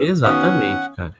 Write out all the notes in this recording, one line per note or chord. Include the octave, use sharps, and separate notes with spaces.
D#3 B3 C#4 F#4 F5 F#5 D#6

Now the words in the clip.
Exatamente, cara.